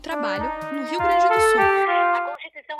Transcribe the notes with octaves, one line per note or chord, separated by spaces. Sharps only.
D4
D#4
F4
A4
G4
F4